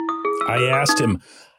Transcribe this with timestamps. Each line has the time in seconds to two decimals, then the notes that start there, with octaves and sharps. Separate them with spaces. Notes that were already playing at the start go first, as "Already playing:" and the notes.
Already playing: E4
0.09 D#6
0.25 G#4
0.41 E6
0.57 B4 E6
0.73 D#6
0.89 D#4 D#6